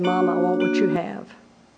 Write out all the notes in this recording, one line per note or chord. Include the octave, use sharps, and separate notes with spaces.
A#3 D4 F#4 C#5
A#3 D4 F#4